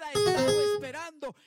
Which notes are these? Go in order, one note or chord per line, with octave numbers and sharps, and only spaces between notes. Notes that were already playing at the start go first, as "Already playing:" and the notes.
G#4
F#4
C4
G#4